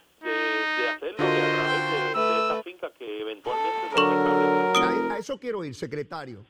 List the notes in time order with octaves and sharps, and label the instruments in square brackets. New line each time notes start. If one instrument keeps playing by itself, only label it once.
[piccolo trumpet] D#4
[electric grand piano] D3 F4 F#4 [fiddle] A#4 D#5 [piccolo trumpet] C5
[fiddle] G5
[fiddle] A3 B4 [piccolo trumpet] E6
[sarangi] A4
[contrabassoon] D3 [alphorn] F#3 [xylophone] A4 C#6 [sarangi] A#4
[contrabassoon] F1 [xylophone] D#6 D7 G7